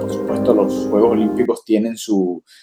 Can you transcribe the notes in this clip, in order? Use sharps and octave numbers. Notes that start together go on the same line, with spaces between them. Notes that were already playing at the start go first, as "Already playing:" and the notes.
Already playing: G#2 G3 C4 A#4 C5
C5
G#2 G3 C4 D5
G#4
G#2 G3 C4 F4
F4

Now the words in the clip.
Por supuesto, los Juegos Olímpicos tienen su